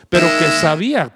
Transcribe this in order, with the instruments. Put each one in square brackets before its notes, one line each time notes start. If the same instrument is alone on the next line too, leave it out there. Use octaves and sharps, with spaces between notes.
[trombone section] D#3 A#3 [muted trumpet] G#3 [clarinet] E5 [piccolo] E7